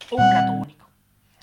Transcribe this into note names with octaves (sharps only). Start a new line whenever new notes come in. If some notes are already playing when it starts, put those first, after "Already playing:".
A#2 G3 C4 F#5